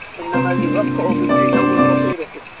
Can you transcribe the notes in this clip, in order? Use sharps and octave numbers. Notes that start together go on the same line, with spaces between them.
A#5
C3 C5 C6
A#3 D4 F4
C3
A#3 D4 F4
C3 D5 D6
A#3 D4 F4 C5 C6
C3 D5 D6